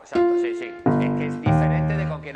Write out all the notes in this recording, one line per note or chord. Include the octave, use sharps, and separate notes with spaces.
F4
G1
D#2